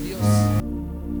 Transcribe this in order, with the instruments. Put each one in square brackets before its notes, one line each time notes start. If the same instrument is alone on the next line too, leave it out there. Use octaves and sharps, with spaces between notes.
[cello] G#2